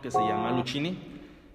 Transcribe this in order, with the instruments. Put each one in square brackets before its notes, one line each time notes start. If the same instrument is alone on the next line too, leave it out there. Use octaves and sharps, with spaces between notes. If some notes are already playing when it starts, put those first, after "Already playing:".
[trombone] F3 [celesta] G#4 C5 F#5 C#6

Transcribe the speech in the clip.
que se llama Luchini,